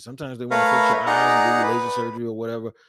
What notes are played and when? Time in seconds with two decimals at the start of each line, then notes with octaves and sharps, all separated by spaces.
0.51 A3 A#4 B4 C#5 F5 B5
1.06 D#4 G#4 D5 F#5 A#5
1.63 B4